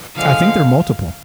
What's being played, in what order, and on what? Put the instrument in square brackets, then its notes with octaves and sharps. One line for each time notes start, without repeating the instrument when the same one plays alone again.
[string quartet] D3 F3 G#3 [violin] F5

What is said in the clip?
I think they're multiple.